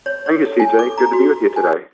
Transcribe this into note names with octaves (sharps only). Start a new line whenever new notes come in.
C#5
C#5
A4
G#5
D6
A#5
F#4
G#5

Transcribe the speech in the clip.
Thank you, CJ. Good to be with you today.